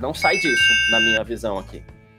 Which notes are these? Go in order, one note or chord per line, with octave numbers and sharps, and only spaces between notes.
C#7
E7
G6
F7
E7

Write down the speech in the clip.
Não sai disso, na minha visão aqui.